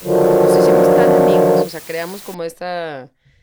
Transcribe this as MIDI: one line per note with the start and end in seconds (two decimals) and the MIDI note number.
0.03 1.61 50
0.03 1.61 51
0.03 1.61 53
0.03 1.61 54